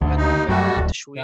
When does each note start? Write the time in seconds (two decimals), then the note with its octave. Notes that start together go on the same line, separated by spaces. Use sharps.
0.01 D2 G#2
0.17 D#2 D#4
0.49 F#2 G3 A3 F#4
0.77 D1